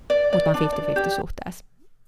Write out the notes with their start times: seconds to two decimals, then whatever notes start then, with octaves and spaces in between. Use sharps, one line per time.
0.10 D5
0.33 D5
0.54 D4
0.73 D5
0.96 G4